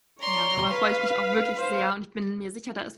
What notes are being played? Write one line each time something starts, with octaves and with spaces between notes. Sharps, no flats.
C#5 D5 A#5 C6
B4 F5
C5 F5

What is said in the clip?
Ja, darüber freue ich mich auch wirklich sehr und ich bin mir sicher, da ist